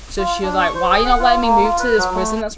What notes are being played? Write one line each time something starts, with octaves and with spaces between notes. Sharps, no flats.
F4
D4
C#6
C5
G#4
F#5
F4
A#3
F4
B4
F#3
A3